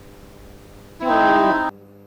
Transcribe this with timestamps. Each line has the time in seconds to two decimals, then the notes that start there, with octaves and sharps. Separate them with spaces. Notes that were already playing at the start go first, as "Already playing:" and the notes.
1.00 E4
1.04 C4
1.09 D#4